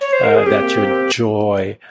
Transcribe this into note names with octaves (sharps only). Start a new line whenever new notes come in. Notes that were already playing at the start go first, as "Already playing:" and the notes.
C#5
C5
A#4
G#4
C4 G4
A#3
C4
A#3
C4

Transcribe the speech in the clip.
uh, that your joy